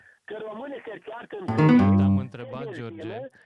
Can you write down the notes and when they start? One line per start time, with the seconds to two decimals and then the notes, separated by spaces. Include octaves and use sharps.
1.48 A2
1.58 D#3
1.69 B3
1.79 G2